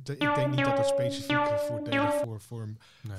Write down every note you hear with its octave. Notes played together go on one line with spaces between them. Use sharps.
D4
C#4
D4
C#4
D4